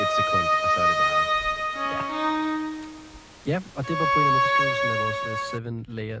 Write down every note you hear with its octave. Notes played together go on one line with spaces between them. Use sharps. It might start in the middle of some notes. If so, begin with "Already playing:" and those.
Already playing: D#5
C#4
D#4
C#5